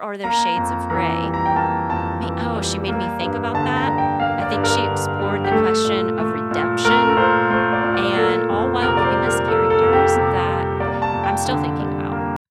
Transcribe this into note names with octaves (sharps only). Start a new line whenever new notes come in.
A#3 A#5
F2
E3 A#5
G3
A#5
G5
A#3 A5
F2 A5
E3
G3
A#3
G2
D3 A5
A#5
G3
G5
A#3 F5
D5
G2
A#4
D3
G3
G4
A3 A4
A#2
A3
A#2
A3 A#4
A4
A#4
A#2 C5
A3 C5
D5
A#2
D5
A#3 A4
F2
C5
C3 A#4
D5
C5
G3
A#4
A#3 A4
A4
F2
G4
C3
G3
A#3 D5
A5
F2
G5
D3
G3
A#3